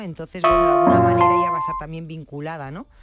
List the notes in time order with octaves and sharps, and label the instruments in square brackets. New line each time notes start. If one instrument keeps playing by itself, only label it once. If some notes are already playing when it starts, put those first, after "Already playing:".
[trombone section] F4 [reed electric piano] E5 C#6 D#6
[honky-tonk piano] F#2 A#2
[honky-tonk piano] A5 [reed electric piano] C6